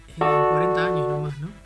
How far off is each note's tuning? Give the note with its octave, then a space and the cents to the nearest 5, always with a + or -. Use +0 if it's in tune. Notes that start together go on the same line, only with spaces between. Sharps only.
F#4 -10 A4 +0 D5 +15